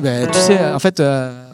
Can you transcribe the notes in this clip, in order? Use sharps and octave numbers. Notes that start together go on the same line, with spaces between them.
E3
A3
F#3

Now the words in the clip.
Ben, tu sais, en fait, euh,